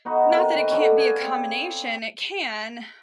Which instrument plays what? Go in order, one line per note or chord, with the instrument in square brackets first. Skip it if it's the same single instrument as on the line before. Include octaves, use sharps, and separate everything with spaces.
[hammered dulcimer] B3 D#4 F#4
C3 A#4
D#3 B4
C#4 F#4 A4 D5
G#4 F5 G#5
C4